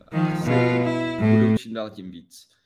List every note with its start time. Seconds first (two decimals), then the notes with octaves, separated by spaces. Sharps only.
0.12 D#3 F3
0.43 B2 F4
0.83 E4
1.20 A2